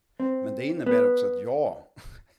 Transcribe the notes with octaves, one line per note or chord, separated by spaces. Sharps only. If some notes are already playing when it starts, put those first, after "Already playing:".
C4
B3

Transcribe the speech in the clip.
Men det innebär också att jag,